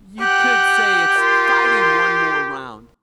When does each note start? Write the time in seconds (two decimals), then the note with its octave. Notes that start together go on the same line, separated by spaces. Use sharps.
0.21 G4 F#5 G5 F#6
1.18 F4 A#4 C6